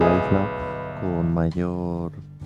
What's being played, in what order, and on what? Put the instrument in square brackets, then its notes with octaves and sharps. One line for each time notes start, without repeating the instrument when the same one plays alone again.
[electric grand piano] B1 [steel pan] G#4 [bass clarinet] B4 [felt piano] D#5 E5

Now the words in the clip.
la isla con mayor